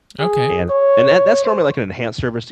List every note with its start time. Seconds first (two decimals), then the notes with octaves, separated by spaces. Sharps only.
0.20 G#4
0.70 C#5
1.44 C5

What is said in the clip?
Okay. And and that, that's normally like an enhanced service.